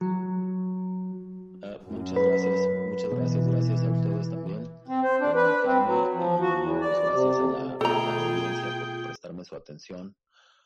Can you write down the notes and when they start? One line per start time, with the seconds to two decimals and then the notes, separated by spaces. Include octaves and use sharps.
0.01 F#3
1.83 F#2
2.16 B4
3.12 B2 E3
4.88 C4
5.03 C5
5.20 D4
5.35 B4
5.64 C4
5.84 F#3
6.14 F3
6.41 F#4
6.58 E2
6.81 D5
7.12 C3
7.32 F2
7.81 B2 A3 F4 G#4 A4 G5 A#5